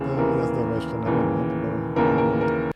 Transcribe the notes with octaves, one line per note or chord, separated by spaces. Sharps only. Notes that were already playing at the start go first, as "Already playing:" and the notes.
Already playing: D#2 C#3 E3 G#4
D#2 C#3 E3 A#4
D#2 C#3 E3
D#2 C#3 E3 A#4
A#4
A#4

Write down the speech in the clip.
do Jazdowa jeszcze na moment, bo mm,